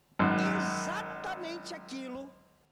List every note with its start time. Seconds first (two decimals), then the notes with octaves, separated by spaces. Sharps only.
0.19 G#1 F#2